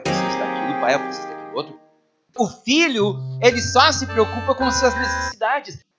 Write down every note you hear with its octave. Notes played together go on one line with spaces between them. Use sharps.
D#3 F#3 A#3 C4 D#4 G4 G#4
C3
F#2 G6
A4 D5 A5
D#2 C4 B4 C5 B5 F#6 G6
G6 G#6 A#6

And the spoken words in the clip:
preciso daquilo, pai, eu preciso daquilo outro. O filho, ele só se preocupa com suas necessidades.